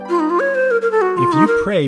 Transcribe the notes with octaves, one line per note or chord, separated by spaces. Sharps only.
F4
D#4
F4
C#5
C5
A#4
A#4
A4
F#4
F4
D#4
A#4